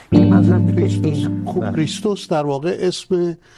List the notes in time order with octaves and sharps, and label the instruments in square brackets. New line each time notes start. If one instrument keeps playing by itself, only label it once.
[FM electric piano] G#2 F3 G3 A#3 D4